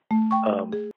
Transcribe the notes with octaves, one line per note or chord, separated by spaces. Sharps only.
A3
G5 C#6
G#4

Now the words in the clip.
um,